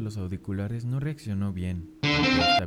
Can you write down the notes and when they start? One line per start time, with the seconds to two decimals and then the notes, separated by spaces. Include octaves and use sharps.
2.04 D3
2.23 C4
2.41 F5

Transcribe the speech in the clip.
los auriculares no reaccionó bien ante esta